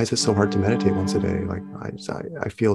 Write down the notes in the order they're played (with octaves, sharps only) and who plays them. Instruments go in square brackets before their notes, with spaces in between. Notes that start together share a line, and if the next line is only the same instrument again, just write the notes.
[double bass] D3 G3